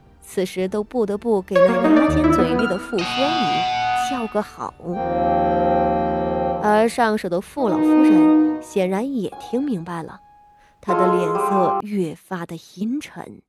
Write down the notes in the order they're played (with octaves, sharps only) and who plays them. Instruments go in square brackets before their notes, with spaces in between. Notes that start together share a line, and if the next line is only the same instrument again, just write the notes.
[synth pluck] C#5
A#3
D#4
D5
D#2
E4
B3
F6
[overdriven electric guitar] D#5 F#5
[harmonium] D#2 F3 A#3 C4 G5
[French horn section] B2 A#3 D#4
[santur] G#5
G#3 F4 A4
G3